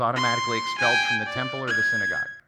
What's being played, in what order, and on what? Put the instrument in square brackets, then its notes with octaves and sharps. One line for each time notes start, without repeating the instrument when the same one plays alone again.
[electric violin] C6
G5 G#5
D5
G#6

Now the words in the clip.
automatically expelled from the temple or the synagogue.